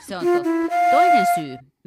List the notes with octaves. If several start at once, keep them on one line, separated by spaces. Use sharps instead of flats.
F4
E4
F5